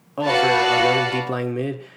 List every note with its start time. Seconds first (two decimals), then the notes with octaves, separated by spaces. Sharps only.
0.22 F#4 B4 D5 F5 A5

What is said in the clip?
oh for another deep lying mid.